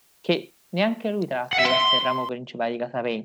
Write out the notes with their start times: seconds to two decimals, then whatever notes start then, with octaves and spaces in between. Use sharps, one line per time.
1.53 F#5
1.59 E5
1.65 C6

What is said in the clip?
che neanche lui, tra l'altro, deve essere il ramo principale di casa Payne.